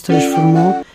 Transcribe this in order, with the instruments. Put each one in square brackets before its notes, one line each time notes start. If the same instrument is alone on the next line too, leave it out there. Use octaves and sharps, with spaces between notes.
[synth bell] C#4 F4 A4 D5 [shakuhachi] F#5
[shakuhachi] G5
F#5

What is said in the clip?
transformou,